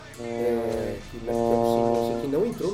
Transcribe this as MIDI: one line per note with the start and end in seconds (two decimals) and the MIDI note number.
0.18 0.94 46
1.27 2.26 46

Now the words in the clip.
é, que, né, que é um single assim, que não entrou